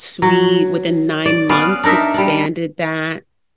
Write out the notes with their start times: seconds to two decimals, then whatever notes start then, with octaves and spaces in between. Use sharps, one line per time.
0.22 F#3
1.26 D5
1.49 B3 C#4 D5 F5
1.84 D4 D#4 A#4 E5
2.14 G3 D4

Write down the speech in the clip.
we within nine months expanded that